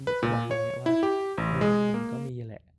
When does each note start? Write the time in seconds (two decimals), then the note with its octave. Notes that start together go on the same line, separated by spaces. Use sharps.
0.07 B4
0.23 A#2
0.51 C#5
0.86 E4
1.03 G4
1.38 A1
1.61 G#3
1.94 A#3